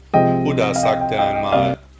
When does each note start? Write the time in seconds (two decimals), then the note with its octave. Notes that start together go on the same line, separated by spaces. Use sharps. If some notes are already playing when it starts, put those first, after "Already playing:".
0.13 C3 F3 G#3 C4 D#5 G5
0.76 F5
0.83 D#5 G5
1.00 D#5 G5
1.18 D#5 G5
1.35 D#5 G5
1.52 C3 G3 A#3 D5 F5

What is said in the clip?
Buddha sagte einmal,